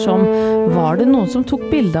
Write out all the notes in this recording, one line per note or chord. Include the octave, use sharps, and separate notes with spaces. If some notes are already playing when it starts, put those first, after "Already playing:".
Already playing: A3
B3
C#4
B3
A3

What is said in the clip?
som var det noen som tok bilde